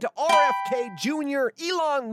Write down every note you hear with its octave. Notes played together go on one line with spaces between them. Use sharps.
G5 B5